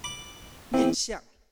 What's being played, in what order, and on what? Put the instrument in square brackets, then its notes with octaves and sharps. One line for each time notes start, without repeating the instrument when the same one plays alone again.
[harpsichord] B5 D6
[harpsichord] E2 E3 [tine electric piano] C4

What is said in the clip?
面向，